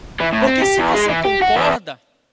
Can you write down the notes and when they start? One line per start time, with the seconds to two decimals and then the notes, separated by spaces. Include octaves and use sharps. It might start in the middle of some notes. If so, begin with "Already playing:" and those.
0.20 E3
0.33 A2
0.47 C4
0.62 G4
0.79 E2
0.93 G#3
1.09 E3
1.25 G4
1.42 F#4
1.56 E2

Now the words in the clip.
Porque se você concorda,